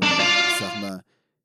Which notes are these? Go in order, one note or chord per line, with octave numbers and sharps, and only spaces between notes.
D4
D5
F4